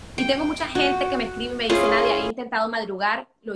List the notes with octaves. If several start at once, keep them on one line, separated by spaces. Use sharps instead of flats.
G5
F#4
C#4 E4 F4 G#4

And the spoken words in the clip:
Y tengo mucha gente que me escribe y me dice, Nadia, he intentado madrugar, lo